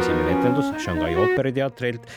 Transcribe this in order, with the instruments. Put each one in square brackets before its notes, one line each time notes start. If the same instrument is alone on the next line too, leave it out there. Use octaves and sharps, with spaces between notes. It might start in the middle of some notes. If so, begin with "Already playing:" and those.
Already playing: [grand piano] F3 B3 F#4 A#4
[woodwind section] D#4
C#4
D#4
F4
D#4
F4
F#4